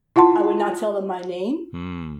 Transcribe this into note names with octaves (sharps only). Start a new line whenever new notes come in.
E4 F4 F#5 A5 C6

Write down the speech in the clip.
I would not tell them my name because hmm.